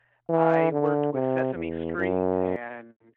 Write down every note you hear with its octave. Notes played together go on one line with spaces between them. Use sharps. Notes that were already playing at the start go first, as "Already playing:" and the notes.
E3
D3
C3
E2
F#2